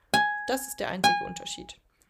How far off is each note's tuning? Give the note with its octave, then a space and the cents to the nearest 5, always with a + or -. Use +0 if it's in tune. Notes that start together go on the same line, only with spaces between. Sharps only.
G#5 +5
G#5 -25